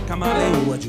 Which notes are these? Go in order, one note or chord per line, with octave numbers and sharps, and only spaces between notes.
A#3
G#4
D4
A3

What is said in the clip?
Camaleoa de